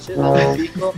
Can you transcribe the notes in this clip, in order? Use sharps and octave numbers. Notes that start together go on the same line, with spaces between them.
C#2 C#3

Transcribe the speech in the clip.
se da un pico.